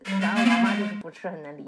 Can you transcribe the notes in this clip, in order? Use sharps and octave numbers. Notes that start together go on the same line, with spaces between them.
G3
G#3
A#3
C4
A#3
G#3